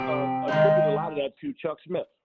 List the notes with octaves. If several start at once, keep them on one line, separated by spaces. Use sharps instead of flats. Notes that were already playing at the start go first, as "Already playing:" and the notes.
Already playing: C3 F3 C4 G4
D#3 G#3 D#4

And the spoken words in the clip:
uh, attribute a lot of that to Chuck Smith.